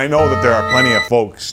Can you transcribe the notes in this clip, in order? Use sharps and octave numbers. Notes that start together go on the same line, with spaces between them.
F#2 A3 A4 D#5
B6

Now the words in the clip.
I know that there are plenty of folks